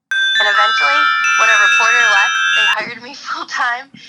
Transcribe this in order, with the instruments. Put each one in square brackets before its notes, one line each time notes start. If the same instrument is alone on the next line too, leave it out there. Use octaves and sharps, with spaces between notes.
[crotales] G6
A6
E6
D7
F6
E7
G#6
E7
G7
E7
G6
F7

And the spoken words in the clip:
And eventually, when a reporter left, they hired me full time